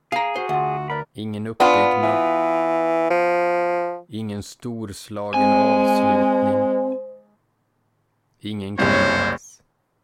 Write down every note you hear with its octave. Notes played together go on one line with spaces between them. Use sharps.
G#4 F5 A#5
F#4 A#4 C5
D2 F4 F#5
A#4 B4 D5 B5
B3 D4 F4
E3
F3
G#3 C4 C5 G#5
F#1 C2 C5 C#5